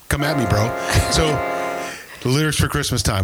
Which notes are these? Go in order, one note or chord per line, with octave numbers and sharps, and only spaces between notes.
F#2 C3 F3 G#3 F5